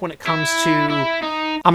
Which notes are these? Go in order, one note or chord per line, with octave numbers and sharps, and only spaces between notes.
E4
E4
D#4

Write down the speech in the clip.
when it comes to I'm